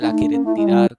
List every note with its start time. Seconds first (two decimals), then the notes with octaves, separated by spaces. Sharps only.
0.01 A3 D#4
0.12 D#4
0.24 D4
0.34 A#3 C#4
0.46 A3 E4
0.56 G#3 E4
0.68 G3 F4